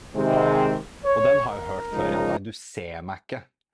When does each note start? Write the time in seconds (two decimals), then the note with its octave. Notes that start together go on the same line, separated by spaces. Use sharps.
0.15 C3 D#3 G#3 C4
1.05 C#5
1.49 A#4
1.93 C#3 F3 G#3 D#4